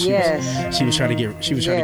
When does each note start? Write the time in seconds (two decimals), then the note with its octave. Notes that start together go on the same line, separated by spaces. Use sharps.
0.17 F3 C5
0.38 C3
0.45 D#5
0.54 F5
0.59 F3 D#5
0.73 F5
0.80 D#3
1.01 D#3 D#5